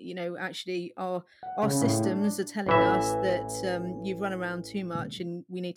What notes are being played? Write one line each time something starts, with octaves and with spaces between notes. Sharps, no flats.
F#5
C#3
A2
D4
A1 E3 E5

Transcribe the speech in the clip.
You know, actually our, our systems are telling us that, um, you've run around too much and we need